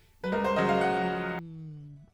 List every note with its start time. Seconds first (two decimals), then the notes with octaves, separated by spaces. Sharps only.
0.24 B4
0.32 C#2 A#4
0.44 C5
0.56 C#3 F#3 D#5
0.69 F5
0.81 F#5